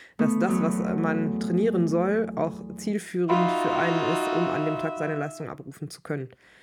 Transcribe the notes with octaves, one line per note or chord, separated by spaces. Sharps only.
A3 B3
E2 F#3 A3 B3
D#4 F4 F#4 E5 F5 B5 C6